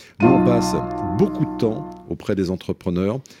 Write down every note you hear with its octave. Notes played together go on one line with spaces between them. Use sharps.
B1 F4 D#7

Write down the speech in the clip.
Nous, on passe beaucoup de temps auprès des entrepreneurs